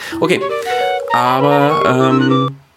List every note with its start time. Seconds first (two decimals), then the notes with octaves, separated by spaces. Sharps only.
0.12 E4
0.24 F#4
0.37 G4 C#5
0.49 A#4 D5
0.65 F#5
0.71 B4
0.81 C#5
1.10 A#5
1.25 B5
1.40 B4 B5
1.50 A#5
1.60 B5
1.70 A#4 C#6
1.81 G4
2.00 E4 D6
2.10 D4 E6
2.20 E4 F#6
2.30 B4 D6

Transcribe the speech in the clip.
Okay, aber ähm,